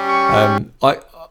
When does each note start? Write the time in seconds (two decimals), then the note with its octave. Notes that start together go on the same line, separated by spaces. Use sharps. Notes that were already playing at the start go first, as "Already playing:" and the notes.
Already playing: G3 C#4 G4
0.09 C#6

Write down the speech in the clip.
Um, I